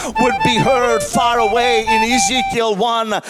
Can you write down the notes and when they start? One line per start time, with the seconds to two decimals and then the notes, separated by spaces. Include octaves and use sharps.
0.15 A5
0.29 G5
0.39 A5
0.55 A5
0.64 G5
0.81 C5
0.89 D5
1.13 F5
1.37 G5
1.54 F5
1.62 G5
1.87 A5
2.11 G5
2.35 G5